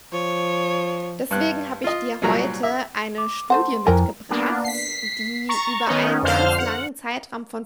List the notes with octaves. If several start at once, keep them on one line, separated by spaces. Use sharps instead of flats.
F3 C#5
G2 F#6
F4 D#5
C2 A#2 F#3 A#4 A#5
E5
D6
A3 C5 F#5 C6
F2 E4 A#4 C5 G5 G#5 A#5
A#3 B3 D4
B6 C7
A#5 C#6 A6
D#3 B3 C#4 D#4
F2 D3 C5 F5 F6
F#5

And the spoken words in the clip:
Deswegen habe ich dir heute eine Studie mitgebracht, die über einen ganz langen Zeitraum von